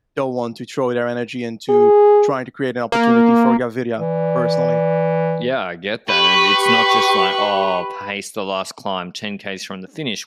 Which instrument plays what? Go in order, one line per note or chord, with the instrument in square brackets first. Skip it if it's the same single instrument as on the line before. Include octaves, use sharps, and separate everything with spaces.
[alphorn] G#4
[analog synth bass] A#3
[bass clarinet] E3 [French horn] D5
[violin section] G4 C#6 [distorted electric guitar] B4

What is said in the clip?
don't want to throw their energy into trying to create an opportunity for Gaviria personally. Yeah, I get that. And it's not just like, oh, pace the last climb 10Ks from the finish.